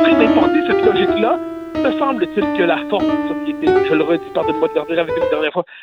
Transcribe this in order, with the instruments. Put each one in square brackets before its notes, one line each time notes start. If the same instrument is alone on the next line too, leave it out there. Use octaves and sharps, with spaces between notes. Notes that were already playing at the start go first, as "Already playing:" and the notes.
Already playing: [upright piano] D#4 E4
C#4
D4
D#4
E4
F4
G4
F#4
F4
E4
D#4
D4
D#4
D4
F#4
G4
A4
B4
C5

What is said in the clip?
train d'importer cette logique-là. Me semble-t-il que la force d'une société, je le redis, pardonne-moi de le redire avec une dernière fois,